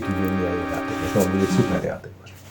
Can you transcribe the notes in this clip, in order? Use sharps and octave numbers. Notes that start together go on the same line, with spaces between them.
C#4 D#4 G4
F#3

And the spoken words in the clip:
tudja, hogy milyen jó játékos, nem amúgy egy szuper játékos.